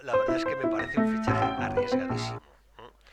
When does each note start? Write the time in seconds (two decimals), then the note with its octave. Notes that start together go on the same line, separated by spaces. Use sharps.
0.13 C5
0.28 E4
0.46 C5
0.64 E4
0.79 A#6
0.97 A3
1.27 A1
1.42 G5
1.58 G1
1.77 B4
1.92 C4
2.10 A#1